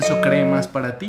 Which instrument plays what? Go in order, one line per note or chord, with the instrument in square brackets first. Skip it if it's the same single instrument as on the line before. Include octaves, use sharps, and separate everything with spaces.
[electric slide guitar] F#3 A4 D#5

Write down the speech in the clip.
eso cree más para ti.